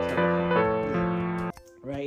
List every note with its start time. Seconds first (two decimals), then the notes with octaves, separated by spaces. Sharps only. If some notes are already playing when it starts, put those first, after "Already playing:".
Already playing: F2 B4 D5
0.17 F3 B4 D5
0.51 B4
0.55 A2 A4 C#5
0.94 F3